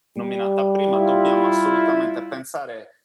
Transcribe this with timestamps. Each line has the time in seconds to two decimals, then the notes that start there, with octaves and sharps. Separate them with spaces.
0.17 G3
0.92 E4 F4